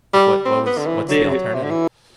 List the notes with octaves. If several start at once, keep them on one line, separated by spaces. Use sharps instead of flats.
G3
C4
B3
D3
E3
F#3
C3
D3
E3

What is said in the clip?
Like what what was what's the, the alternative?